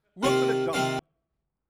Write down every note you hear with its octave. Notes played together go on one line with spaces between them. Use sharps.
C3 D#3 A#3 F4 C5
C3 D#3 A#3 F4 C5